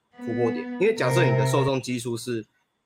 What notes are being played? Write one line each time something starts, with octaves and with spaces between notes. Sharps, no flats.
B3
C3 A#4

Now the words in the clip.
突破点？因为假设你的受众基数是